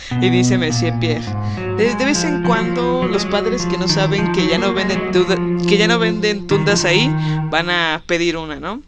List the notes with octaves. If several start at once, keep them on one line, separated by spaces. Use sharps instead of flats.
B2
A#2
G#2
F#3
G#3
F3
F3
F#3
F3
F#3
G#3
F#3
F3
D#3
F3
F#3
A#3
G#3
G#3
F#3
F3
D#3
F3
D#3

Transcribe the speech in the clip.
Y dice Monsieur Pierre, de, de vez en cuando los padres que no saben que ya no venden que ya no venden tundas ahí, van a pedir una, ¿no?